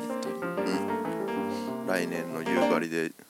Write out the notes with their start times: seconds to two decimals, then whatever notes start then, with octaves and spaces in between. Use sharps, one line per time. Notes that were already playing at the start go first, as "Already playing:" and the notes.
Already playing: A#3 D4
0.10 C4
0.26 G4
0.42 F3
0.57 G3 A#3 D4
0.72 G2 A#3
0.88 A3 A#3
1.05 E3 A3
1.20 G3
1.28 A#3
1.36 G2
1.51 C4
1.67 C3
1.84 C3
1.99 G3
2.15 C4
2.30 C3
2.46 G3 A#3
2.56 C4
2.61 A#3 D4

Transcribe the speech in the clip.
ネットに。来年の夕張で